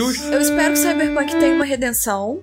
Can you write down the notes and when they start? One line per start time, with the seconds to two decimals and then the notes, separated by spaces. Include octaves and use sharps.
0.21 D4
1.30 E4